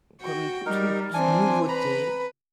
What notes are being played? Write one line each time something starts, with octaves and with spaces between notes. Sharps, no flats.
F#4 G5
G3 D#4 A#4
E3 C4 D4 G#5
B4 A#5 B5